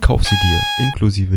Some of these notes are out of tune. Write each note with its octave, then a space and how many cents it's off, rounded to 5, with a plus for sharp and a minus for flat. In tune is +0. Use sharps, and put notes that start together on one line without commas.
G#5 -5